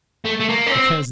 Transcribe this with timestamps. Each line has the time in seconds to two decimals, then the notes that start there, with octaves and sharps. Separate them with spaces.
0.25 A3
0.40 A3
0.49 A#3
0.66 C#4
0.71 C4